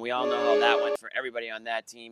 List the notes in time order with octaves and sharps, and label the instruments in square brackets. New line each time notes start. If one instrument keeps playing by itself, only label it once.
[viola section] D4 G#4 C#5 D5